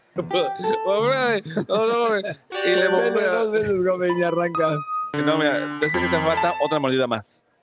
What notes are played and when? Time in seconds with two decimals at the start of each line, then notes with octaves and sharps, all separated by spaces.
0.16 E2
0.31 G4
0.64 A4
0.99 D2
2.52 F#4 G4 D5
4.10 B5
4.55 D#6
5.14 D3
5.83 B6
5.94 F2
6.37 A5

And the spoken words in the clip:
y le bombea. dos veces, y arranca. No, mira, entonces que te falta otra mordida más.